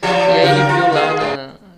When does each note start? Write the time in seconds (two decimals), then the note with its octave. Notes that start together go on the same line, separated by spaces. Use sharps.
0.03 E3 F#3 G3
0.42 C#3 G4 A#4
0.69 F4
0.92 A#3 G#4
1.20 G#2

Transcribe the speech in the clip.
E aí ele viu lá na,